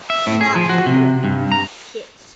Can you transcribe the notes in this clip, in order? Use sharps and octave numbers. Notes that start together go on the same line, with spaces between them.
E5
A2
G#4
F3
F#4
C3
G2
A#5